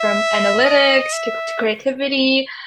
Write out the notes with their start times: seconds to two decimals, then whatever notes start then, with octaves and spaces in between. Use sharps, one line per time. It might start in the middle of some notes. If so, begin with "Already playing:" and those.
Already playing: E5
0.65 D#5
1.12 E5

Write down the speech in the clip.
from analytics to, to creativity.